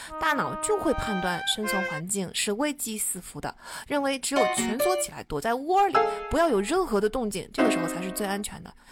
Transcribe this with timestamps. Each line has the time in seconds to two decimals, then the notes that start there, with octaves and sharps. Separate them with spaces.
0.10 D#4
0.92 G5
1.64 F4 C5
4.36 F4 F#4 D#5 F#5
4.57 F#3 A#3 F#4
4.79 F4 D5
5.95 G#4 A4 F5 G#5 E6
7.58 C4 D#4 F#4 C5 E5